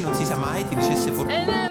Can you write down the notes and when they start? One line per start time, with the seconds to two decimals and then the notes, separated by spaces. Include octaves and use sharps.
0.07 D2 C3 G3 G4 G5
0.77 G1 G2 F3 A3 F4 F5
1.48 D#3 A3 A#3 D#4 A4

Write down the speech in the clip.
Non si sa mai, ti dicesse Eh, fortuna.